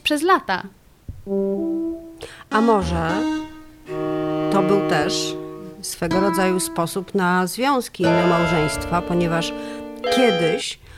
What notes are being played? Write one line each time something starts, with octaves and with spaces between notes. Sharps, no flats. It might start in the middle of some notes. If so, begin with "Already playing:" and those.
G3
E4
C#4
D#2
D#4
D#3 F#4
E4
A#3 E4 A4 C#5 D#5 F5 A5
D4
G#4 B4 F5 G5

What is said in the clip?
przez lata. A może to był też swego rodzaju sposób na związki i na małżeństwa, ponieważ kiedyś